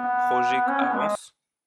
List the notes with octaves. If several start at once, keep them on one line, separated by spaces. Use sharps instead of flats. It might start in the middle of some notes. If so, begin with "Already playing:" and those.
Already playing: B3
B3
C#4
B3
G#3